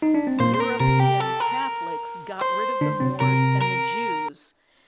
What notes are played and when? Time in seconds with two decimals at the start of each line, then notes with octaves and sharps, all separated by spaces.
0.02 D#4
0.14 D4
0.27 C4
0.40 A#2 A#3 C5
0.54 C5
0.60 A#4
0.80 C3 C4 A#4
1.00 G4
1.20 A4
1.40 A#4
2.41 C5
2.81 D3 D4
3.00 C3 C4
3.20 C3 C4 A#4
3.61 A#4